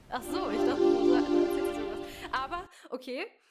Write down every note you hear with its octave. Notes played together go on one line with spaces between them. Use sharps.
D4 F4 G4